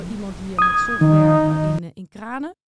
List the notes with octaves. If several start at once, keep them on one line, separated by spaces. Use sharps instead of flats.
D#6 G#6
D#3 D#4